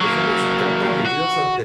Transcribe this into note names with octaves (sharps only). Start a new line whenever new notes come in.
F#3 A#3
F#4